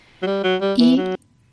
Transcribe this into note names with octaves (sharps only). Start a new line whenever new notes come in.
F#3
G3
F#3
G3
E3
F#3